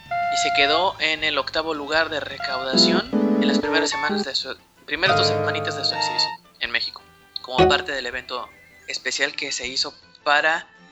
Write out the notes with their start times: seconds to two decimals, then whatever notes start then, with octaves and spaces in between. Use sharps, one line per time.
0.11 F5
2.40 F5
2.73 F#3 G#3 B3 E4 F4
3.13 G#3 A3 B3 D4
3.63 D4 A4 A#4
3.92 A5 C#6
4.09 G#3 G4
5.06 G#2 D3 D#3 D#5 F5
5.91 A5 A#5
7.59 F#4 C#5 D#5 F#5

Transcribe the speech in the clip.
y se quedó en el octavo lugar de recaudación en las primeras semanas de su primeras dos semanitas de su exhibición en México, como parte del evento especial que se hizo para